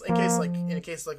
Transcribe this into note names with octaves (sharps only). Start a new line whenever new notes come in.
F3 A#3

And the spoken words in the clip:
in case like in a case like